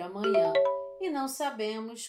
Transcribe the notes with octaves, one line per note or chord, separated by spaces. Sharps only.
G4
E5
A5
C#5
B5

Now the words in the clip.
amanhã e não sabemos